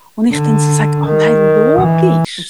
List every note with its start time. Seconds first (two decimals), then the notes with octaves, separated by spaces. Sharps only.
0.31 D3
1.06 D#3
1.79 E3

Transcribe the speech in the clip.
Und ich dann so sage, ah nein, logisch.